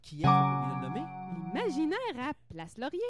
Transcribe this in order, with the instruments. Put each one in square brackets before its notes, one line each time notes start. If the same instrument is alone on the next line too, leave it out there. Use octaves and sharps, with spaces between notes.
[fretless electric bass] C#3 [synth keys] F#3 F#5 D7 [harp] G#5 A#5 D6